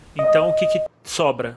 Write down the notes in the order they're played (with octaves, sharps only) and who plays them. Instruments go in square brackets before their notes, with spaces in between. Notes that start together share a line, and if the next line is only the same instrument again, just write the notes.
[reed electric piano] D#5